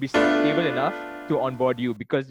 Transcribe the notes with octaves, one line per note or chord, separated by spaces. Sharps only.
A3 B3 D4 F4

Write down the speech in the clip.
be stable enough to onboard you because